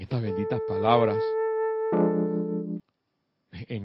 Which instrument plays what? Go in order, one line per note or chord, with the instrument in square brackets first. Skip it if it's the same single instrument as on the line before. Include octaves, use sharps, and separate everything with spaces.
[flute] A4
[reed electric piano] F3 G#3 D4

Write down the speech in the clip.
estas benditas palabras, en